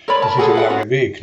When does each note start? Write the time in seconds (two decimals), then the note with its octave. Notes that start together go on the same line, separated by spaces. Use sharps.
0.08 A#4 C#5 D5 B5
0.22 A5
0.37 F4 F#4 G#4 A4
0.55 B4 F5 F#5
0.70 C#4 F4 F#4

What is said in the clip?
Das ist ein langer Weg.